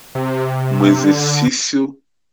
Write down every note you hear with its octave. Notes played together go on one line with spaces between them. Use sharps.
C3
D3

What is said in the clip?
um exercício